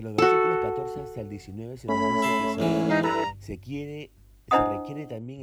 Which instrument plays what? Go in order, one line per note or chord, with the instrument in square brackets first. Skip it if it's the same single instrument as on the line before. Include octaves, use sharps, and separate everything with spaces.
[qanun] F#4 A4
[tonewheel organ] A3 C#4 [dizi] B5
[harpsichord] E5 A5 C6
E2 G#2 E3
[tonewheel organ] G#3 F5 [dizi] D#4
[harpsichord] G2 [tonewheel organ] E4 A4 B4 [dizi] A#5
[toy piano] D4 E4 C5 D#5 F#5 D#6